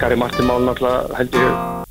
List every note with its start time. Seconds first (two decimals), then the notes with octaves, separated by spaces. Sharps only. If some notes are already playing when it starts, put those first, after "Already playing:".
Already playing: C3 F3 G#3
0.33 D5
0.42 D#5
1.33 C3 F3 A#3